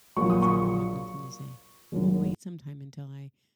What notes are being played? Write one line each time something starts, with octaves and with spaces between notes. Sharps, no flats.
A#1 A#2 F#3 C#6
D#6
C#6
F#1 F#2 D#3 F#3